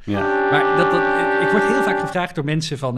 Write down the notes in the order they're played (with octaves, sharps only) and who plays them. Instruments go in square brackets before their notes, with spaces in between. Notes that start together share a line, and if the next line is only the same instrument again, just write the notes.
[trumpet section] C#4 D4 G4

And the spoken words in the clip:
Ja, Maar dat, dat, eh, ik word heel vaak gevraagd door mensen van...